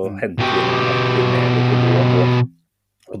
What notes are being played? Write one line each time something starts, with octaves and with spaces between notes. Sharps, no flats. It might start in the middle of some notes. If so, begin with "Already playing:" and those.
B2 G4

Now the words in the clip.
mm. henter du inn en Arthur Melo på lån og, og